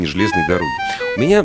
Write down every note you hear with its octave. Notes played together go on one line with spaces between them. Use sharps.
E4
G#5
C5
A#5
G5
B4
D5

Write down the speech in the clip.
не железные дороги? У меня